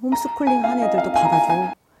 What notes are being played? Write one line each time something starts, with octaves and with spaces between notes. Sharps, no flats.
A#5
G#5
F5
D#5
F5
G#5
A#5
G#5
G#5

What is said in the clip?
홈스쿨링 한 애들도 받아줘.